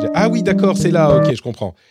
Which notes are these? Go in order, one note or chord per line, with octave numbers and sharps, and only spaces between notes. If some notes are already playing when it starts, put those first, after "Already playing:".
Already playing: D4 D#5
F3
G3
D#3
D#3 D5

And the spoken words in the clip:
Ah oui, d'accord, c'est là, ok, je comprends.